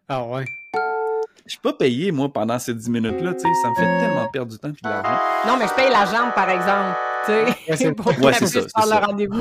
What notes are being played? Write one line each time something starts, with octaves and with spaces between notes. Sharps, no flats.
D7
A4 F#5 F6
C4 F#4 G#4
A#5
F3 A3 C4 C#5
A3 E4 B4 F#5
E4 F#4 G#4 D#5 F5 C6
D4 D#4 F#4 G4 A#4 B4
F#4 A4 B4 D5 D#5 G#5